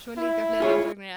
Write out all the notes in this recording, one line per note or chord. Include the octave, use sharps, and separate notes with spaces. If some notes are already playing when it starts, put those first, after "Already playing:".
E4
F4 G#4 C#5